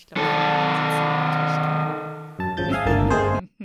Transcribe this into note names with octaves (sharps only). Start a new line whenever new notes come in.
D#3 A4
F#2 A5
G#1 C#3 F3 G6 A6
E5 F5 G#5 D#6
G1 C#2 D3 A#3 A#4 A5
G1 G#3 A3 C4 G#4 C5